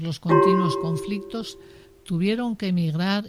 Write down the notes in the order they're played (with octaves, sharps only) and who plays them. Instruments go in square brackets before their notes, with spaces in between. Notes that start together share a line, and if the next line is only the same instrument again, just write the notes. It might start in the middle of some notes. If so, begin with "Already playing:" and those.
[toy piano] E4 F4 G4 C#5 A#5 C6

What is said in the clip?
los continuos conflictos, tuvieron que emigrar